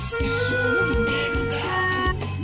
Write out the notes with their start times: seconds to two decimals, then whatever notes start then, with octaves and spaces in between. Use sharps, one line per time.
0.12 A#4
0.38 B4
0.63 A#4
0.88 A#4
1.66 F#4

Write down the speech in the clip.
Se chamo de nego gato,